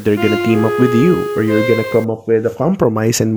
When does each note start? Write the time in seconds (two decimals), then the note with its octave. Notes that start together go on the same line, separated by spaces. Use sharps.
0.17 F4
0.52 G#4
1.49 C5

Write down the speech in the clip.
they're gonna team up with you or you're gonna come up with a compromise and